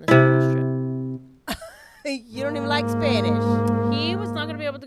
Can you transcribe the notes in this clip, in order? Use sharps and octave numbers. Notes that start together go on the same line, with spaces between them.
C3 E4
G#2 A#3